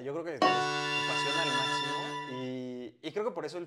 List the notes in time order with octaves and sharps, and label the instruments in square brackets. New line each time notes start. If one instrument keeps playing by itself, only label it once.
[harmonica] D3 B5 [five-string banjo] F#4 [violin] F6 A6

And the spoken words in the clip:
Yo creo que es tu pasión al máximo y, y creo que por eso el